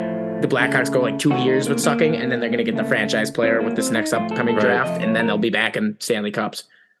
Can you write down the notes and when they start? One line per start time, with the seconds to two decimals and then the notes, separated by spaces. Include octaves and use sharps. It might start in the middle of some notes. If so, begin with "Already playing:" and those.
Already playing: A2 F3 A3
0.59 C#3 A3
1.30 C3 D#3 A3 F#4
1.48 D#4
1.66 A#3
1.84 A#3
2.01 A#2 A3
2.72 C#3 A3
3.42 A2 F#3 A3 C4
3.60 A#3
3.78 C4
3.95 D#4
4.13 A2 F3 A3 F4
4.31 A4
4.49 A4
4.66 A4
4.84 C3 F3 A3 D#5
5.02 C#5
5.20 A#4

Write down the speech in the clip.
The Blackhawks go like two years with sucking, and then they're gonna get the franchise player with this next upcoming Right. draft, and then they'll be back in Stanley Cups.